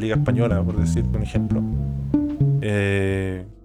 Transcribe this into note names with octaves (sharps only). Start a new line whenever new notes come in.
D3
B2
F2
E2
B1
A2
A2
C#2
D4
C#3